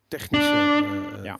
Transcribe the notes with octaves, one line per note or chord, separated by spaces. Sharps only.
D4